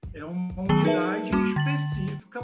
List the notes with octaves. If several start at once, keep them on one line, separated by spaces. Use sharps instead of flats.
D#3 F#3 B3 G#4 A5 G7
D#4 G#4 A#4 B4 E5 A5
G3 A#3 F#4 A5 D6
D3 A6 F#7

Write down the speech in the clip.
É uma unidade específica